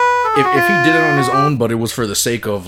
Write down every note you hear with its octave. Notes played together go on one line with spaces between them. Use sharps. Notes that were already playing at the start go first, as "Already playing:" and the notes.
Already playing: B4
A4
G#4
F#4
F4
F#4
G4